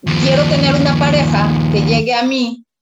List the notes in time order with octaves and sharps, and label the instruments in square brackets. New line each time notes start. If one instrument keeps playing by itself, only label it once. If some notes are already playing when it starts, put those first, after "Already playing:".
[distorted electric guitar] D#2 F3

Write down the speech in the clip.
quiero tener una pareja que llegue a mí,